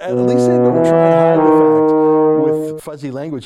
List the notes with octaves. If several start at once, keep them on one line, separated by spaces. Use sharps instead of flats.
B2
E3
D#3